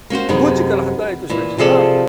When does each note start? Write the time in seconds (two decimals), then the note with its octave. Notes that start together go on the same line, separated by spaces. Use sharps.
0.10 A#3 C#4 F#4 C5
0.29 F#2 C3 B3 D#4 G#4
1.30 A#2 E3
1.58 C3 F3 G#4 A4 D5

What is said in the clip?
5時から働いた人たちは